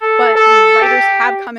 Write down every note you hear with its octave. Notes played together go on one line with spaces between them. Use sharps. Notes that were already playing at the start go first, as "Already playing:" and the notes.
Already playing: A4
A4
G4